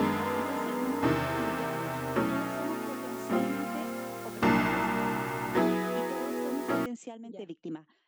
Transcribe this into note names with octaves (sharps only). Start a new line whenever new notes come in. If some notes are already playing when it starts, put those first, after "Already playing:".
Already playing: F#2 D#3 G#3 B3 D4
E2 C3 D#3
B2 F#3 A3 C#4 E4
A#2 G3 C4 F4
C2 A#2 F#3 A#3 D4
F#3 B3 E4 G#4
B2 F#3 A#3 C#4 E4